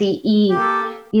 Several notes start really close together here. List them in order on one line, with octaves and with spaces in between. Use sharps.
G4 A#3 A4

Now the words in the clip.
y, y, y